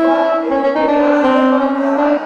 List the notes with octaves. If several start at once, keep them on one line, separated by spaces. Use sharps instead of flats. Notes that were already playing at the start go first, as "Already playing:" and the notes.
Already playing: E4
C#4
C#4
D#4
D4
C4
C#4
D4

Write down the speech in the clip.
vai, ele, ele arrebatará a